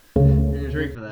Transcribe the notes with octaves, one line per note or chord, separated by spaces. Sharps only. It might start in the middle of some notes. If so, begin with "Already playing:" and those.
D2 C#3